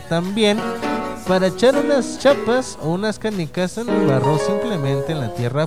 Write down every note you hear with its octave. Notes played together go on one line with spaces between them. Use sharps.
F#3 A3 A#3
F#3 A3 B3 C#4 D4
F#2 F#3
B3 D#4 A#4 D#5
A3 G4 G#4
G3 G#3 D#4 A#4
D5 A#5
C#5
C#3
F3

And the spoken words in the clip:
también, para echar unas chapas o unas canicas en el barro, simplemente en la tierra,